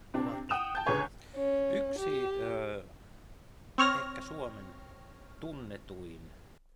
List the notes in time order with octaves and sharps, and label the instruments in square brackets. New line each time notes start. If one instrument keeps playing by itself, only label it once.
[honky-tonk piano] C3 C4 D4
F#5 G5 D#6 E7 F7
G5 A5 G6
C#2 D3 G#4 B4 C#5 G#5
[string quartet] C#4
G4
[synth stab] C4 C#5 F6 A#6